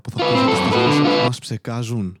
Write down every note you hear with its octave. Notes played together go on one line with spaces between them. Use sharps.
F4 B4
C4
F#2 A4
F#4 B4
D3
F4 B4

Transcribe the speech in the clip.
που θα ακούσετε στη ζωή σας. Μας ψεκάζουν.